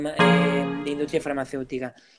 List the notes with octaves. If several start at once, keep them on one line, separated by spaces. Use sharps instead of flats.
F3 A#3 G#4